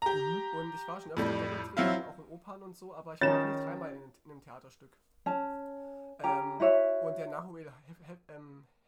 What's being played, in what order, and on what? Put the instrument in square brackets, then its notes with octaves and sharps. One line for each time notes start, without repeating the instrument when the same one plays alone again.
[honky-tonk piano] G4 A#5
F2 A2 G3
F#3 C4 E4 F4
[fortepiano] D#3 [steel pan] C#4 D#4 [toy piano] F4 C#5 [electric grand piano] A6 E7
[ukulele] C#4 A5
C#4 G4 A#5
E4 F#4 C#5 E5